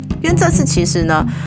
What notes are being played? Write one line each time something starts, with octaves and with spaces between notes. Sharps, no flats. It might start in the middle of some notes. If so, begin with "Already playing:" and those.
Already playing: G2 D3 G3 C4
E3
F#2 C#3 E3 F3
F#3
G3
A3
A#3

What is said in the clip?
因为这次其实呢，